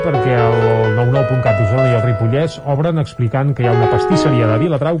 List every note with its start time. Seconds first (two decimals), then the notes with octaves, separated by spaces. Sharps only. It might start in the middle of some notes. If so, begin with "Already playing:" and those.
Already playing: A4 B4 C#5
0.14 F#4
0.38 A4
0.52 B4
0.61 A4
0.84 B4
1.16 D#5
1.46 E5
1.78 E5
3.64 F#4
3.73 G#4
3.82 F#4
4.11 D#4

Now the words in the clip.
perquè el 99.cat d'Osona i el Ripollès obren explicant que hi ha una pastisseria de Viladrau